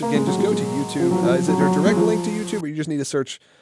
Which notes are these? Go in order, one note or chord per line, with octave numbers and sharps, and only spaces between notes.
A#3
G#3
F#3
G#3
G#3
F3
F#3
F3
F#3
F#3
G#3
F3